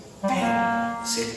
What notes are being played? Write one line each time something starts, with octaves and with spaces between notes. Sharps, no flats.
G3
C4
F#3
A#3